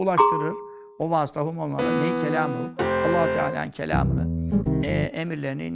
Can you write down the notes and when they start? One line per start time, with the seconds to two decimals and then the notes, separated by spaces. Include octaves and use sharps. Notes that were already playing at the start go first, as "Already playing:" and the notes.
0.18 G#4 A#5 C6 D6
1.79 E3 B3
2.79 F1 G4 C5
3.92 C2 F#2 E3
4.17 E2
4.52 A1 G3 G#3
4.66 C2 C3 D#3 G3
4.86 G1 F3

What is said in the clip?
ulaştırır. O vasıtahum onlara. Neyi kelamı? allah Teala'nın kelamını, e, emirlerini,